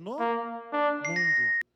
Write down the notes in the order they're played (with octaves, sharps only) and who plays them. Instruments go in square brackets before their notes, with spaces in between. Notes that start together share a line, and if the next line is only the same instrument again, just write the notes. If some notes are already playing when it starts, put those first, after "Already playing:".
[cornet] A#3
D4
[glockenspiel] C7
A#6